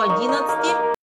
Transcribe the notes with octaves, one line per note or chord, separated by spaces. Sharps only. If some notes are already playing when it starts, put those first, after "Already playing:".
Already playing: A#3 C#6
D#4
D#4
A#3
A#3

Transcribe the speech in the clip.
11